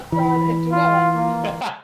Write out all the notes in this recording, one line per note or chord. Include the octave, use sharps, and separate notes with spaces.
E3 B5
F4
A#3